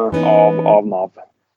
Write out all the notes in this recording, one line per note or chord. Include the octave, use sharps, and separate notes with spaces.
E3 B3 C#4 D#4